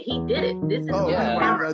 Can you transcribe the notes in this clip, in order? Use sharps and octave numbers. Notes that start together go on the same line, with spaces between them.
E2
F#3
D#3
E2
A3
E3 F#4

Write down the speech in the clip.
He did it. This is Oh, yeah. wait, camera.